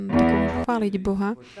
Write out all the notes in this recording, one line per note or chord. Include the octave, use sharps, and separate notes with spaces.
E2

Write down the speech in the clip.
takému chváliť Boha